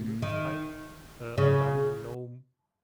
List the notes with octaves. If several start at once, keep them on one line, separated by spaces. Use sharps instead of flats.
D#3
C#3